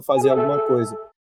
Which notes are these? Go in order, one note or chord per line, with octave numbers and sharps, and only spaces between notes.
G#5
G#4
E5
A4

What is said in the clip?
fazer alguma coisa.